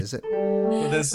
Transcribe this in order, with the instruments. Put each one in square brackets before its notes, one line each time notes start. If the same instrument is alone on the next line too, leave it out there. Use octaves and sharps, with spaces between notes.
[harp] A4
[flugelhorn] G3 [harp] G4
[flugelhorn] A3